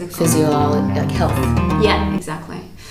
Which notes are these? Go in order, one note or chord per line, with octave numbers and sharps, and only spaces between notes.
A#2
G2 C3
D3
C3
G2
G3
G2
D3
D#2 A#2
D#2 A2
C3
D#2 A#2
F3 G3
D#2 D#3
D#2 D#3
G3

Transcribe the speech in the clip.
Physical. like health Yeah, exactly.